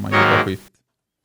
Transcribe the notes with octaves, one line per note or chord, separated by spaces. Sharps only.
G#2 D#3 F#3 A#3 C#5 D#5